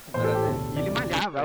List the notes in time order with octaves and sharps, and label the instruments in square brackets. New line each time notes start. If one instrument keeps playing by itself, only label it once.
[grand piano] A1 A2 E3 C5
A4
G4
E1 D2 D3 A4
D2 C3 E3 D5
D5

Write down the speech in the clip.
que não era nerd. E ele malhava,